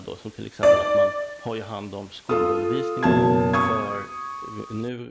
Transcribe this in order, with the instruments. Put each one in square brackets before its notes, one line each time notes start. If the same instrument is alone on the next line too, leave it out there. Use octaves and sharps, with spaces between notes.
[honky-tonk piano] D5
[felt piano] F4 A4 D#6
F#1 B2 A5 G#6
C#6 D#6 G#6